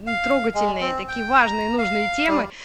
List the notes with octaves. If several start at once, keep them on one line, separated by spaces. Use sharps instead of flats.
F5
G#3
C4
G5
A#5
F5
G3